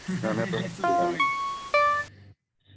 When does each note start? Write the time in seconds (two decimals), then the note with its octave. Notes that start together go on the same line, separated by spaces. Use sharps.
0.84 F4
1.20 C#6
1.74 D5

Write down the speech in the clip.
Eso estoy.